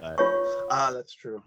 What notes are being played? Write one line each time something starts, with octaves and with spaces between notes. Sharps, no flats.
F4 C#5 C#6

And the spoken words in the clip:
that. ah, that's true.